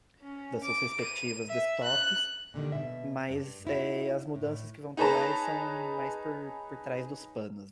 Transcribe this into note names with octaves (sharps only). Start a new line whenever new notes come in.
C#4
D6
D#7
E5
F#6
A#2 D3 D#3 G3
B2 E5
G2
D#4 E4 F#4
A2
D#4 G#4 B4 C#5 A5 A#5